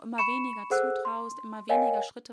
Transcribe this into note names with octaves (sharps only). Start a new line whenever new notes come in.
B5 C#6 C#7 E7
G#4 A4 C5 F#5 E6 F#6
C6
A#4 C#5 D#5 F5 G5 G#5